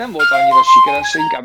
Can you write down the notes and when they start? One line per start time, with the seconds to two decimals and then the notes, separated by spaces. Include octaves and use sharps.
0.19 F6
0.33 F5
0.51 C6
0.66 C6
0.87 G#5
1.04 G#6
1.19 A#5